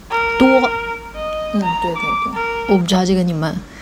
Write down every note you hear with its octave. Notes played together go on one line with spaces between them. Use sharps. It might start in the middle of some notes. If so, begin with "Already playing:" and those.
A#4
D#5
A#5
D6
A#4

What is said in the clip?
多，嗯，对对对，我不知道这个你们，